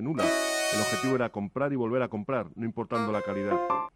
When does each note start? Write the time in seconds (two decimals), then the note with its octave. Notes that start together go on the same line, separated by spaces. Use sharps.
0.20 C#4 E4 F#4 D#5
2.94 A#3
3.13 C5
3.51 F4
3.70 A5 C6 D6